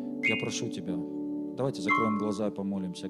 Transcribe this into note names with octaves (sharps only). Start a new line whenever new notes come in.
C7 C#7 D#7 F7
C6 C#6 E6 C7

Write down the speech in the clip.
я прошу Тебя, давайте закроем глаза и помолимся.